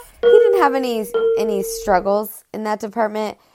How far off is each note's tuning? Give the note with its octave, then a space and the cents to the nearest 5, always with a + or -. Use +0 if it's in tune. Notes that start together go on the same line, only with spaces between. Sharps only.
A#4 +35
A#4 -45